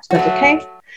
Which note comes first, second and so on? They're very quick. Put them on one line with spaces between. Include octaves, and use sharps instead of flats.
F#4 A3 F#3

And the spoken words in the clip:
So that's okay.